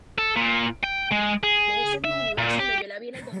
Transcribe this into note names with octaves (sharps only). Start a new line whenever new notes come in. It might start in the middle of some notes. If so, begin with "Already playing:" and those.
A4
A#2
G5
G#3
G#4
E5
A#2
G4